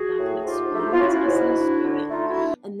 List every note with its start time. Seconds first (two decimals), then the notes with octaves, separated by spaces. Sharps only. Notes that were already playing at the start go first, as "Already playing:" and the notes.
Already playing: F#4 G#4
0.18 A2
0.45 G#2 F4 G4
0.71 A3 D4
0.78 D#4
0.86 E4
0.93 F4
1.00 C#4 E4 F#4
1.27 G#2
1.55 D4
1.83 D3
2.10 A3 D#4 F4
2.28 E4 F#4
2.37 D4